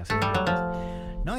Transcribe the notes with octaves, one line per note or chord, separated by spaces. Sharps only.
A3
G3
F#3
F3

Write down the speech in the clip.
hace dos bloques. ¿No?